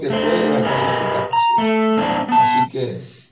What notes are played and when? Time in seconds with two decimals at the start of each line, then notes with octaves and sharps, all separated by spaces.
0.10 A3 C5
0.65 G4 A#4 B4 D#5 G#5
1.33 A#5
1.58 A3
1.97 G#3 C4 D4 C5
2.28 B3 A5